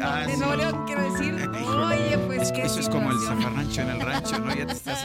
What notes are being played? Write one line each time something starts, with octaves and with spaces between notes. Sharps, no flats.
E2 F#5
D3 B5
A3 D6
A3 B5
F#3 B5
A6
A2 F#6
A2 E6
A2 D6
B2 D5
F#3
B2 E5
A3
A2 E5
A2 D6
A3 B5
A2
E2 E5
E2
A3
E2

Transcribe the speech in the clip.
ah, de sí. Nuevo León, quiero decir. Oye, pues es, qué Eso es como el zafarrancho en el rancho, ¿no? Ya te estás